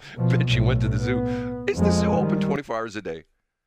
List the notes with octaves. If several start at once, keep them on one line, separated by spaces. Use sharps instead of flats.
B2 F3
B1 A2
B3
F2 G#3
D#3 G3